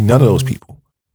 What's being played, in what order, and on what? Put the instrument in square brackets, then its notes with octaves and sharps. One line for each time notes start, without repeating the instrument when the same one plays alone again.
[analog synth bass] C3